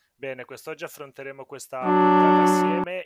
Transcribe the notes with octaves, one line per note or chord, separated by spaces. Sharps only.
F#3 D4